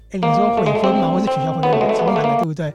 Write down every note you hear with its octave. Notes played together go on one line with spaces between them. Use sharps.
G#2 D#3 G#3 A#3
A3
G#3
A3
C4
D2 D3 G3
C4
D#2 C#3 F#3 B3
A3
G#3
A3
B3
A#3
A3
A#3